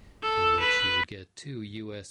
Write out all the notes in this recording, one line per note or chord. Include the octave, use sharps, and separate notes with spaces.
A4
B4